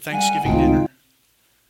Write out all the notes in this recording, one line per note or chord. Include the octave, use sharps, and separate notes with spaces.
G3 F#5 G#5
G#1 C#2 A2 C3 D#4 F4 G5